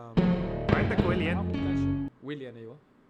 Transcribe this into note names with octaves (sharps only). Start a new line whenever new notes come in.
F3 F#3 A3
D1
F#2 G#3
F2 G#3 A3
F#1 C#4